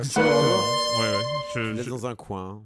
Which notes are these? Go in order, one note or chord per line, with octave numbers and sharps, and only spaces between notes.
A#3 B4 D5 F#5 C6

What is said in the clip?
Exactement. Ouais, ouais. Je, Je laisse je- dans un coin.